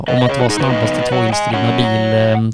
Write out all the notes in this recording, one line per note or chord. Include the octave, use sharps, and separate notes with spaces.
B4 D#5
B4
G#4 C#5
F#4
D#4 G#4
F#4 B4
C#3 B3 D#4 B4 D#5
C#5 F#5
D#5 G#5
F#3 C#4 C#5 F#5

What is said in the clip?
om att vara snabbaste tvåhjulsdrivna bil eh,